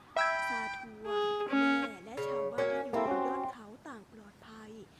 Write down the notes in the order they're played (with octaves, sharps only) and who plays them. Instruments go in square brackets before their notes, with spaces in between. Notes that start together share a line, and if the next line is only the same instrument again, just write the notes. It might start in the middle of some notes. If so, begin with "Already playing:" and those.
[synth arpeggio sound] E5 E6 G#6 [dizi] G5 [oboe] B5
[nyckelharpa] G#4
C#4
[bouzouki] C#3 C#5
F#3 A#3 C#4
[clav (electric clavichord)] A#3 E4 A4 [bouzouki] C4 G4
[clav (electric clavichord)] C#4 F#4